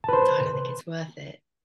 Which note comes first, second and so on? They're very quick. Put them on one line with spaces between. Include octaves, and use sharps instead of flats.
A5 B4 C5